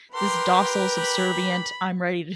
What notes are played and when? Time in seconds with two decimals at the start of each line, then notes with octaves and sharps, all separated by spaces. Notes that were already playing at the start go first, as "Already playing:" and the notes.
0.15 G4 A#4 B4 G5 C6
0.96 B5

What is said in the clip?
this docile, subservient, I'm ready